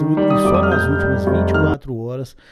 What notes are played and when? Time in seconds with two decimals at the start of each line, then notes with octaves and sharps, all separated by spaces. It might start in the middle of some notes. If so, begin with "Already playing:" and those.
Already playing: D#3
0.17 G3
0.30 D#6
0.45 F1 D6
0.54 D#6
0.63 F6
0.72 F1 G6
0.99 G3
1.27 F1
1.54 D#3 F6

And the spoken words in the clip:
e só nas últimas 24 horas